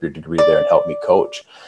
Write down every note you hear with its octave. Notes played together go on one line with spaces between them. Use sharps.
D5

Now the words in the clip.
your degree there and help me coach?